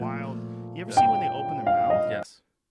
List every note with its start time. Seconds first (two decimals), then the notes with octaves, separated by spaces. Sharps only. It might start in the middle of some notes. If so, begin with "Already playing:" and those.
Already playing: A#2 F3 A3
0.97 G5
1.67 F5
1.90 D#5